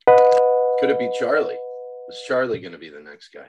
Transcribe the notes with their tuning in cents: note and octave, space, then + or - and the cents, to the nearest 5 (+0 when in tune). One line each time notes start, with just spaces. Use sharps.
B4 +5 D#5 +0 F#5 -20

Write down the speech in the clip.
could it be Charlie? Is Charlie going to be the next guy?